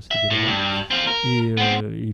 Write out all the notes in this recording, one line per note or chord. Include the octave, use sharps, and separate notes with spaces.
E5
A2
G2
C4 F4
A#4
B3 C4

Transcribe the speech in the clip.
c'était bien avant. Et, et